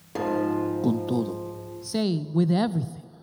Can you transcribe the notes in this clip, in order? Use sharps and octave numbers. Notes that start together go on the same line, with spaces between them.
G#2 F3